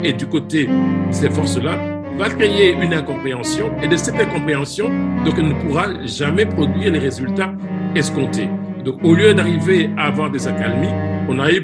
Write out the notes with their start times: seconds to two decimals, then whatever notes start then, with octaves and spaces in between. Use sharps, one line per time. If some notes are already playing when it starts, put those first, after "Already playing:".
Already playing: G#2 F3
0.64 G2 D3 F3 C4
1.35 C#4
1.69 D4
2.04 F2 C#3 F3 C#4
2.39 D#4
2.74 F4
3.08 E4
3.43 D2 C3 F3 D#4
3.78 D4
4.13 D4
4.82 E2 B2 F#3 C#4
5.17 B3
5.51 A#3
5.87 G3
6.21 F#2 D#3 F#3 G#3
6.56 G3
6.91 F#3
7.26 G3
7.60 G#2 D#3 F#3 G3
8.29 G3
8.65 F#3
9.00 G#2 E3 G#3
9.69 G#3
10.04 G3
10.39 G2 D#3 F#3
11.08 F#3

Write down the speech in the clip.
et du côté de ces forces-là, va créer une incompréhension. Et de cette incompréhension, donc, elle ne pourra jamais produire les résultats escomptés. Donc, au lieu d'arriver à avoir des accalmies, on a eu